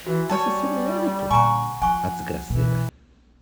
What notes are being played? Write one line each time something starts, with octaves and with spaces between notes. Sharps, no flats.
E3 F#4
G3 C#5 G#5 A5
A#2 D3 F#5 G#5 A#5 C#6
F3 F#5 G#5 C#6
B2 E3